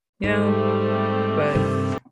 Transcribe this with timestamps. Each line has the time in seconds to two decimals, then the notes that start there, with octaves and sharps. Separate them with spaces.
0.24 G#2 G3 A3 C4
1.55 G2 C3 D#3